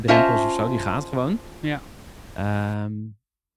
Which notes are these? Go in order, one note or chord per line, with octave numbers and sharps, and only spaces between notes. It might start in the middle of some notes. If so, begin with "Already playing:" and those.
C#4 F4 C5 D#5 E5 A5